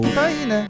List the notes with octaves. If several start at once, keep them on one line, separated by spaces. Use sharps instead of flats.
D3 F#3 G3 A#3 C#4 E4 A#4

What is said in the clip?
que tá aí, né?